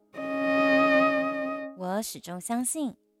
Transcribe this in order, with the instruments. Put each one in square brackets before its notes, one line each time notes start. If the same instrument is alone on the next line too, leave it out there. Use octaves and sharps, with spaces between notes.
[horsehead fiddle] C#4 D#5